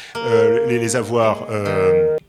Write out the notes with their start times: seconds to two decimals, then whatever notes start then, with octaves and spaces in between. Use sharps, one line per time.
0.15 A#3
1.23 G#3
1.65 D#3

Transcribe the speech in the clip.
les, avoir